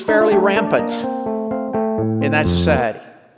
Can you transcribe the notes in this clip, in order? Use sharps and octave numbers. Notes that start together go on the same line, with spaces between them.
D4 D#4
F4
A3 G4
D4 A#4
D5
A#3 D#5
F5
C4 G5
A3
C4 F5
A3 G5
A2
C4
F2
A#3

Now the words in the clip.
fairly rampant in that society.